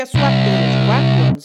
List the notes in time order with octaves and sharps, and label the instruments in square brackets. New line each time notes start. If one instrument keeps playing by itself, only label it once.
[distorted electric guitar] C2